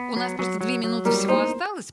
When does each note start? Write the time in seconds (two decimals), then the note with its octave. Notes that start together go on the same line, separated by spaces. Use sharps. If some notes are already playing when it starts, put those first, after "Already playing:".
Already playing: B3
0.16 F#3
0.39 F#3
0.61 F#3
0.84 F#3
1.05 G3 A#4
1.29 D#4 C5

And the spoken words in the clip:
У нас просто две минуты всего осталось.